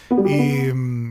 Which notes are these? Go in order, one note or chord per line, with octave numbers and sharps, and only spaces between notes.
B3
G3
G4
D4
B3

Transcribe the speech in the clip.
E,